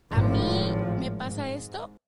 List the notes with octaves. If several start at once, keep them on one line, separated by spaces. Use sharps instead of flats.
G#1 A2 F3
G#2